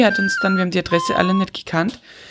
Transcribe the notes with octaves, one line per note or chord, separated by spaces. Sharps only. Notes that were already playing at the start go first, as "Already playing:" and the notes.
G6
F6
C6
C#6